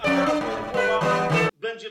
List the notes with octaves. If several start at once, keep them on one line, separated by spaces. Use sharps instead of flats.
F2 D5
D4
G#2
G3 B4
E3 G3 B3
D#3 E3 A4